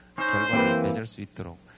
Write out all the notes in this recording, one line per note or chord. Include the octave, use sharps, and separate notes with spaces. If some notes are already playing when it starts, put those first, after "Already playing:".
C#4 D#4 C5
E3 A#3 C4 G4 B4